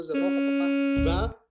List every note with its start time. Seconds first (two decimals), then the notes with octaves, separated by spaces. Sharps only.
0.14 C#4
0.97 G#1 D2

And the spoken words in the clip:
es de roja, papá, y va